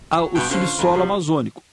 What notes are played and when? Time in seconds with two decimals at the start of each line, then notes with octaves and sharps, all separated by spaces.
0.18 F#3
0.35 G2 B2 G5
0.50 D3 C#4 F4 C5
0.78 F2 G#2 E3
0.94 C3 F3 G3